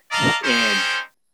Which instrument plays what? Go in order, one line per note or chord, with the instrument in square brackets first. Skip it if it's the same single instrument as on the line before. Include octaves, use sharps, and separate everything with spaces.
[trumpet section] D5 D#5 F5 A5 A#5
G3 C4 C#4 D#4 A4 C5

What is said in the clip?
and